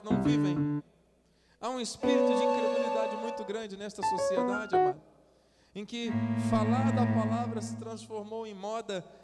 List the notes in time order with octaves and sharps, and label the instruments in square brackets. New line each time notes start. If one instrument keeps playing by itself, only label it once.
[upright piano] C2
D3
D3
[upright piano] B3 [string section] C#5 D5 A5
[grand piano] A5
C#5
B3
F6
F#4
[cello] A2 A#3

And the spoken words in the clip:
não vivem. Há um espírito de incredulidade muito grande nesta sociedade, amado, em que falar da palavra se transformou em moda,